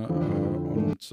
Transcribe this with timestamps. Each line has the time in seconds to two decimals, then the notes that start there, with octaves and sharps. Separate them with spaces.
0.09 F2 D3 F3 C4 E4
0.76 E3 A3 D4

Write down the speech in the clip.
äh, und,